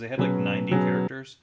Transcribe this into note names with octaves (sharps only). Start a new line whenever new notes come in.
B2 F#3 C#4 G#4 B4
B2 F#3 C#4 G#4 B4